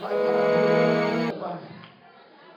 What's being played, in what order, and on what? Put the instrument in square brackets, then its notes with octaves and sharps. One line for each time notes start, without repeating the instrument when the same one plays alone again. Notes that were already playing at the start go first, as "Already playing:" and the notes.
[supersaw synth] E3 A#3 C#7 [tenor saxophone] G#3 [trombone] B4